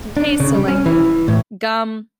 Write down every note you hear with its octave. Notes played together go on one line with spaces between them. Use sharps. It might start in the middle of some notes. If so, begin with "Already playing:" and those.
D4
C#3
G3
C#4
E3
A2